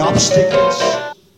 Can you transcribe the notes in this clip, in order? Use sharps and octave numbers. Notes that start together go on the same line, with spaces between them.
G3
F#3
A#3 B3 C#4 C5
G3 A#3 E4 C5
D4